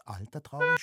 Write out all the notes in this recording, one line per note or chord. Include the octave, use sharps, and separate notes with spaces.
B4